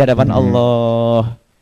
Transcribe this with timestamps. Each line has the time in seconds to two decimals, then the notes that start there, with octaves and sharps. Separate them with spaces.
0.17 A2
0.27 G#2
0.37 G2